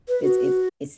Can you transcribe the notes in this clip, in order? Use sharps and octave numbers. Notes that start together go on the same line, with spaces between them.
B4
F#4